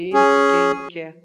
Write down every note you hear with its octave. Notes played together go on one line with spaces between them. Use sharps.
C#4 G#4